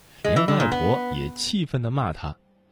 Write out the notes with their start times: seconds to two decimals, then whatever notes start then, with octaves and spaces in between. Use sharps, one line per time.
0.24 G#3
0.36 E3
0.48 D3
0.60 A#2
0.72 B3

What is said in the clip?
连外婆也气愤的骂他